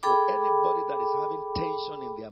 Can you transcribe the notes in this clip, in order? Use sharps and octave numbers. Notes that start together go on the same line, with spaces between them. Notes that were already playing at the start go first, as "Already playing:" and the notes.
G#4 A4 G5 B5 D6